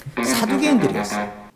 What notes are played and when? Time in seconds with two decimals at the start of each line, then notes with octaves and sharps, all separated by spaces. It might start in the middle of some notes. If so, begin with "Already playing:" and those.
0.18 A#2
0.27 C3
0.33 A#2
0.49 G2
0.65 F2
0.80 G2
0.96 G#2
1.12 G#2